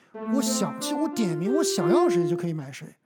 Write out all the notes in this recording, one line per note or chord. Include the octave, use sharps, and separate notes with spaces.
A3
C4
D4
F4
G4
F4